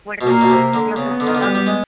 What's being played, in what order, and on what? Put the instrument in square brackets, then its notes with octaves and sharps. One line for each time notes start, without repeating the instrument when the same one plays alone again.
[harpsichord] B2
[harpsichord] A#2 [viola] A#3
[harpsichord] B2
C3
D3
[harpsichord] C#3 [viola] B3
[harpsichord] D3
D#3
D3
G3
G3
G#3